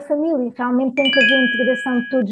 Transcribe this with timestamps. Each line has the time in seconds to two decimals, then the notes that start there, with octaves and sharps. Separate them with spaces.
0.97 D7
1.05 F#7
1.13 G#6
1.21 D#7
1.29 G7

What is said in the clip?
família, realmente tem que haver integração de todos